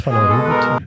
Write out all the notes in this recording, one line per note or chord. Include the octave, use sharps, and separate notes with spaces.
B2 G#3 G#4
A4
B4
A#4